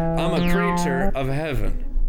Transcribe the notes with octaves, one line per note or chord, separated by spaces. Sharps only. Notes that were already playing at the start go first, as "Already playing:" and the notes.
Already playing: E3
F3
G3